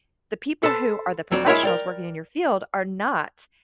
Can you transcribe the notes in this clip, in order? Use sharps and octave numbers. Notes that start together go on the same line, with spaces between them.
A4 B4 C5 A5
F2 F#3 C4 D5
G#3 E4 A#4 C#5 E5 B5
A#4 D5 G5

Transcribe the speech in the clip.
the people who are the professionals working in your field are not